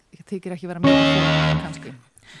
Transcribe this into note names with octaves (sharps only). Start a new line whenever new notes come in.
D#2 C#4 D#5 C#6